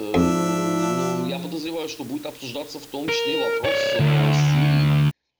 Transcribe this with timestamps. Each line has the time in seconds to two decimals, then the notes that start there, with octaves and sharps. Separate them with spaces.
0.14 F2 F3 D4 E5
3.08 A#4
3.64 C#5 D5
4.00 D2